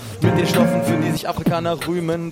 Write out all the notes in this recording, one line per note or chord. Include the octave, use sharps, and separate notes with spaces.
A#2 D#3 F3 G3 G#3 A#3
A#3 C#5 D5 F5
A#2 D3 D#3 F3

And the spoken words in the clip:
mit den Stoffen, für die sich Afrikaner rühmen.